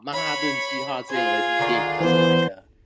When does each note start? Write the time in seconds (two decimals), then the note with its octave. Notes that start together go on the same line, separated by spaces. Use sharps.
0.13 C#5 B5
1.10 F4 G#4 C5 G#6
1.59 D3 D#3 D5
2.01 E3 B3 C5